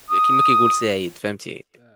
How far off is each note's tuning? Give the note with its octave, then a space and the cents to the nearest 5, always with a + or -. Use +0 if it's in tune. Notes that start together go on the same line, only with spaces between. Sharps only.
D#6 +0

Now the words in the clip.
كما كيقول سعيد فهمتي؟